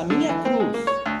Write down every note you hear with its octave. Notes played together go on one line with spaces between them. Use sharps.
D3
E3
C4
G#3
A#3
C#5
D2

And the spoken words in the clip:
a minha cruz,